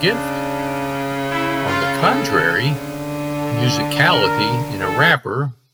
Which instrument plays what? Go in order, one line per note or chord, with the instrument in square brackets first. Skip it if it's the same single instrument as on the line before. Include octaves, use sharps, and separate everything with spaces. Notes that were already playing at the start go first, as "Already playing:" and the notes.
Already playing: [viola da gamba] C#3 [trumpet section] D4
[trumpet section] E4
F4
A4
[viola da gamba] D3
[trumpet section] A4
A#4
[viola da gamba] E3 [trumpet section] A4